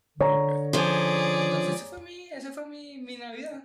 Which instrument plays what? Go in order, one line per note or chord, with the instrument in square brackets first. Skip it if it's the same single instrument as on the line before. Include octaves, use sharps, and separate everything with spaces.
[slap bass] D3 [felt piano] C#5 A#5
[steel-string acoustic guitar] F3 C#4 [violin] G#4 D5